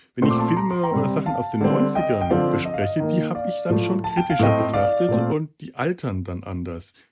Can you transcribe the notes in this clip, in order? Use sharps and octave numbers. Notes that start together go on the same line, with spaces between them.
A#2 A3 C4 C6
D6
A5 C6
A#5
C6
G5 A#5
C3 G3 C4
F5 A5
D3 G3 C4
D#5 G5
G5
D3 F3 C4 D5 F5
D#5
F5
D#5
D#3 A#3
D5 F5
A2 F3 A3
A5
G5
F5
A2 A3 C4 D#5 G5
D5 F5
A#2 A3 C4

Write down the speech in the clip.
wenn ich Filme oder Sachen aus den 90ern bespreche, die habe ich dann schon kritischer betrachtet und die altern dann anders.